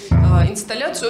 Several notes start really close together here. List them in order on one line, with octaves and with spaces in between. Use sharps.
E2 A2 C#3